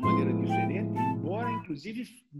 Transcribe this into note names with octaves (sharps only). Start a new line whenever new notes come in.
A2 F3 G#3 B3 E4 C6
G5
A5
B5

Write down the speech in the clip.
maneira diferente, embora inclusive